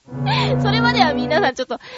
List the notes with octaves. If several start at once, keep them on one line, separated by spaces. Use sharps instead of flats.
E2 C#3 B3